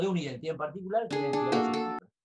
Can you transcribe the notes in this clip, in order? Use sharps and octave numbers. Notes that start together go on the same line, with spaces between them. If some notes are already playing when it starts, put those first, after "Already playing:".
D4 G#4
D4 G#4
A#3 F#4 A4
A4